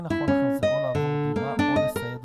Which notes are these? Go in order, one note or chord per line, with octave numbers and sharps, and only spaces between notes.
E4
C#4
D#5
D3
A#3
D4
D#5
A#4